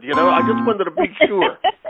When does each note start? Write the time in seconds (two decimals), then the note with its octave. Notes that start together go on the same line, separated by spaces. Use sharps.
0.13 C4 C6
0.37 A#2